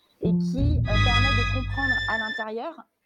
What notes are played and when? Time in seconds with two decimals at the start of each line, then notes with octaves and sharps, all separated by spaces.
0.25 F3
0.58 D#1 A1 E2
0.90 G#1 G2 D#6 G#6 B6
1.75 A6